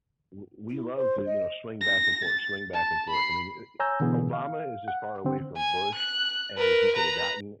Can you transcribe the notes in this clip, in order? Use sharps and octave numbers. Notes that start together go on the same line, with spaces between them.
E4
C5
D#5
A#6
A6
A5
B5 C7
C#5 G#5 A#5 E6 G6
B2 D3 E3 B3 G#4
F5
F#5
D3 C4
G#5
F#6
A#4 B4
B4 A#5